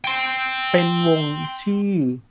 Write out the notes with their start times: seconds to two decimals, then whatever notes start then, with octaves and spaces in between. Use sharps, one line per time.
0.04 G5 C6